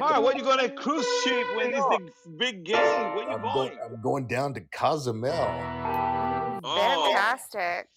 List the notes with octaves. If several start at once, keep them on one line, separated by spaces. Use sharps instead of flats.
C#4
B4
F4 A4 A#4 D5 F5
E2 B2 A#4
G4 A#4 A5